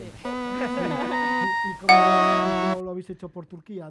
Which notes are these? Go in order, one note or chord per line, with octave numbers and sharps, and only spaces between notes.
B3
A#5
F#3 E4 C#5 D#5 F#5